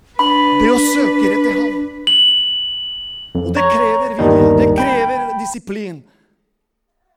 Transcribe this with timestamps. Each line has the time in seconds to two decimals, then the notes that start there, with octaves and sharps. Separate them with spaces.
0.19 D4 B4 B5
2.07 F#7
3.35 F2
3.56 C#5 A#5
4.19 G1 D#2 D#3 G3 D4 D#4
4.78 G5 B5